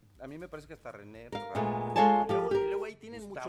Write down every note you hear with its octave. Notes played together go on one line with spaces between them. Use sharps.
A#4 F5
A#2 G#3 A3 B3
G#3 F4 A4 C#5 G#5 A5
F3 G4 F5
G4 A#4